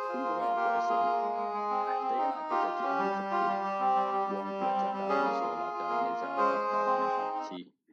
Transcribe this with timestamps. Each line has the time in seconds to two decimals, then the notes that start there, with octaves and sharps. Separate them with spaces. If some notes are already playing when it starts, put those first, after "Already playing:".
Already playing: G#4 C5
0.09 F4
0.24 A#3
0.41 F4
0.56 A#3 G4 A#4
0.73 F4
0.89 A#3 G#4
1.05 A#3
1.22 G#3
1.37 G#3
1.53 G#3
1.70 C4
1.86 C4
2.02 C4
2.18 D#4
2.34 D#4
2.50 F4 G4
2.67 F4
2.83 C#4
2.99 G3
3.15 G3
3.31 F4
3.47 G3
3.64 G3
3.80 C4
3.95 G3
4.11 G3
4.27 G3
4.44 G3
4.60 C4
4.76 G3
4.93 G3
5.09 C#4 G#4
5.25 A#3
5.41 F4
5.57 F4
5.74 F4
5.89 A#3
6.06 F4
6.21 C#4
6.37 G#3 G#4 C5
6.54 G#3
6.70 G#3
6.86 C4
7.02 C4
7.19 D#4
7.34 D#4